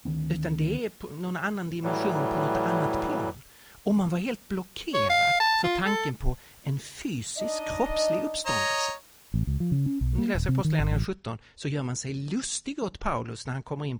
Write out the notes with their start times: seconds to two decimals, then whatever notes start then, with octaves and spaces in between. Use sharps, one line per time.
0.05 D2 D#3 B3 C4
1.83 A2 E3 F#3 G3
4.94 C#5
5.10 F5
5.40 A5
5.64 F4
5.86 A4
7.37 D4 D#4 D#5
8.46 C#5 D#5 A#5
9.34 A1
9.47 C#2
9.60 F3
9.72 C#3
9.86 C#4
10.01 B1
10.18 A#3
10.35 D#1
10.48 C3
10.64 D#3
10.80 G#1
10.91 A1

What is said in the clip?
Utan det är på någon annan dimension på något annat plan. Och man var helt blockerad för tanken på en fysisk, kroppslig uppståndelse. Ni läser Apostlagärningarna 17 så gör man sig lustig åt Paulus när han kommer in